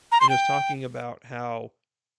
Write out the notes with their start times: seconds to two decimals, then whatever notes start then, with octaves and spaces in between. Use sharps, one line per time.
0.12 A#5
0.20 C6
0.29 G5